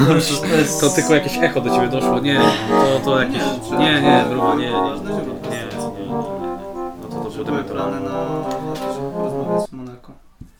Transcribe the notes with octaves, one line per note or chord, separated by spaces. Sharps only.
F#2
D#3 G3
F#2
D#3 G3
F#3
B3 E4
F#3
B3 E4
D3
F#3 B3 E4 G4
D3
F#3 B3 E4 G4
A2
F#3 A#3 D#4 G#4
A2
F#3 A#3 D#4 G#4
A2
F3 G#3 C#4
A2
F3 G#3 C#4
A2
F#3 B3 D4 F4
A2
F#3 B3 D4 F4
E3
A3 C#4 F#4 A#4
E3
A3 C#4 F#4 A#4
E2
C3 D#3 G#3
E2
C3 D#3 G#3
G2
D3 G3 A#3
G2
D3 G3 A#3
G3
C4 F4
G3
C4 F4
F2
D3 F3 A#3
F2
D3 F3 A#3
G2
E3 G3
G2
E3 G3
D#3
G3 C4
D#3
G3 C4
C#3
F3 G#3
C#3
F3 G#3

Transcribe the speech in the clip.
To, to, jest... to tylko jakieś echo do ciebie doszło, nie, to, to No jakieś... nie wiem, czy nie, nie, to mruwa, nie, nie, nie, poważne nie, nie, nie, nie, nie, nie. No to to było były plany na, na to, żeby porozmawiać z Monako.